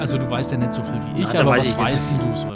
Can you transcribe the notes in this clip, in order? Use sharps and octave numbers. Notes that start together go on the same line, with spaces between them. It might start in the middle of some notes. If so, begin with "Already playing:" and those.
Already playing: E2 E3 A3
D4
E2
A3
D3
E4
D2
A3
D3
E4